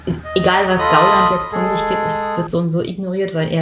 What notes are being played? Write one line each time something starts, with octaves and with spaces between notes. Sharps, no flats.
D#5
F4 A4 D#5 B5 D#6
G#3 G#4 A4